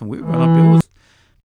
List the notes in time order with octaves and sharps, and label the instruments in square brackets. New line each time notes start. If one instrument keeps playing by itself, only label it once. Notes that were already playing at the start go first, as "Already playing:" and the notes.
[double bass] E3